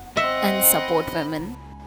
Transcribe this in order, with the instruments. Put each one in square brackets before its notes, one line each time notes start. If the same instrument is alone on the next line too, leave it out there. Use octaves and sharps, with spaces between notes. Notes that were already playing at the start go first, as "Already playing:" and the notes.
[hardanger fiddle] C4 F#5 [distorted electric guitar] D#5 [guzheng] E5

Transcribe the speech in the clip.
and support women